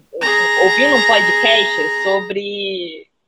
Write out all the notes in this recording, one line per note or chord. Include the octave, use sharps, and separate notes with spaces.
G#4 A#5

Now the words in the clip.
ouvindo um podcast sobre